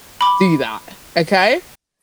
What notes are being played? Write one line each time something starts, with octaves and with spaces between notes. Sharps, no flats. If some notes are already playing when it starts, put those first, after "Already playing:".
B5 D6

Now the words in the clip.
Do that. Okay.